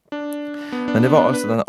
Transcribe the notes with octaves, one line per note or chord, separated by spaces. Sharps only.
D4
B3
D4
B3
D4
B4